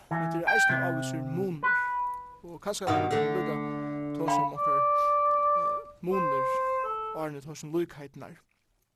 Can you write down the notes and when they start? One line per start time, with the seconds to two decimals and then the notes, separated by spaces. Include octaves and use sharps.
0.11 E3
0.47 G5
0.69 C3
1.63 B4
2.87 G2 B2 D#3 F#5 D#6
3.11 D3 A3
4.28 F5 G5 B5
4.57 D5
6.12 C5
6.84 A4